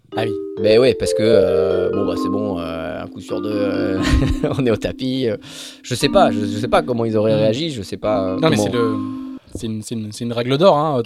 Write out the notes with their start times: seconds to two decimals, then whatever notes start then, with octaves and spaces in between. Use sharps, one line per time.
0.12 D#4 G4
0.57 F4 A4
1.02 A4 C5
1.25 A#4 D5
1.47 G4 A#4
1.70 F4 A4
1.93 C4 D#4
2.16 C4 D#4
3.29 D4 F4
3.51 C4 D#4
3.74 D4 F4
3.97 C4 D#4
6.01 A#3 D4
8.05 C4 D#4
8.28 C4 D#4
8.73 C4 D#4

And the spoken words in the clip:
Ah oui. Ben ouais, parce que euh, bon bah c'est bon, euh, un coup sur deux, euh, on est au tapis. euh, je sais pas, je, je sais pas comment ils auraient Mm. réagi, je sais pas. euh, Non, mais c'est le. C'est une, règle d'or, hein.